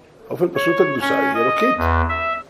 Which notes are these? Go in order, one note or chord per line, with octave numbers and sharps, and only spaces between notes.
C#5
C#4
D#5
E2
E5